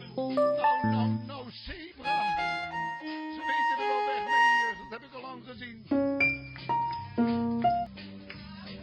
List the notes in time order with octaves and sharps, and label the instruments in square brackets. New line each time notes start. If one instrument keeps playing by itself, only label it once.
[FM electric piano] C4
D5
A5
A2
[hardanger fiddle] G#5
F5
A#5
D#4
A#5
G#4
A#5
[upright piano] C#4
D7
A#5
A#3
F5